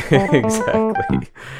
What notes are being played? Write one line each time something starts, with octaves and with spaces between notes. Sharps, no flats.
G3
D4
A3
B4
A3
G5
C2